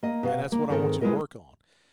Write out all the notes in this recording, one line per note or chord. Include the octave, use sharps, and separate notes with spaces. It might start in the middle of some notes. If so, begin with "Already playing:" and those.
A#3 D#5
B2 B3 F5
A#3
G#2 D#3 C4 A4 A#4
G#3 B3 E4 A#4 D#5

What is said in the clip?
and that's what I want you to work on.